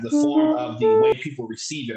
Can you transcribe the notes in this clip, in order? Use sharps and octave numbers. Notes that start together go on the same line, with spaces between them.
D4
D#4
A4